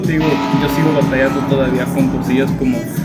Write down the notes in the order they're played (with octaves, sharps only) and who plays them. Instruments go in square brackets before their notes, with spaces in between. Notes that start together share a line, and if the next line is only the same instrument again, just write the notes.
[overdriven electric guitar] F2 C#3